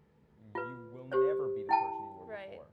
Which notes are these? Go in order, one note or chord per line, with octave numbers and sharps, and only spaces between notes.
F4 B4
G4 C5 C#5
E4 G5 A5